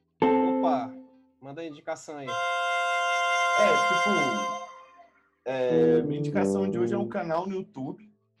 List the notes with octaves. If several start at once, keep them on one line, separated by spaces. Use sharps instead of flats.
C4 A4
C5 F5
E2
D3
G2
A#2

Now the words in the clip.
Opa, manda a indicação aí. É, tipo, é, minha indicação de hoje é um canal no YouTube